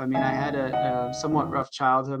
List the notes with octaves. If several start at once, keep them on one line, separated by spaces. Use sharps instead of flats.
D#2 C#3 G#3 D#4 E5 G#5
D#5 F#5
G#1 F#2 E3 C4